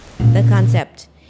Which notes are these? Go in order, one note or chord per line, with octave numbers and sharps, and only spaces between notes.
A#2 C#3